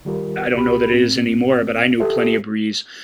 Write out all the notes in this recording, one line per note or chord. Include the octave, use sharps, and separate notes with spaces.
D#3 G3 F4 A#4
C2 G4 B5
A2 C4
G4 A4 C5 E5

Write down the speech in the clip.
I don't know that it is anymore, but I knew plenty of Brees.